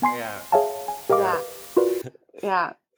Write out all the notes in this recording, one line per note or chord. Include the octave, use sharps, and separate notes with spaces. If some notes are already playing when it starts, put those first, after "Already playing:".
B3 G#5 C6 C7
G#4 C#5 E5 F5 G#5 A5
G#5
G4 A#4 D#5 F5 D6
B4
F4 F#4 A#4 B4 D5